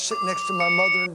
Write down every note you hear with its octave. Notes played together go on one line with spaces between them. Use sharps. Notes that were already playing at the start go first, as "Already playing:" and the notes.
D6
D6
C#7